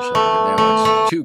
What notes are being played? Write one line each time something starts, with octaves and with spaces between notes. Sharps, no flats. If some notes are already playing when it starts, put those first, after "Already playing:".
Already playing: B3
A3
A3
A3